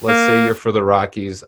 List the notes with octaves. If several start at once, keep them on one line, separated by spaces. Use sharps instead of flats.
A#3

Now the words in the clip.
Let's say you're for the rockies.